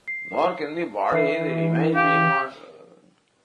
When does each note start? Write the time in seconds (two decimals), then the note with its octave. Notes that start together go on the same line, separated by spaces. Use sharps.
0.08 C7
1.12 E3 B4 E5 C7
1.96 G4 F5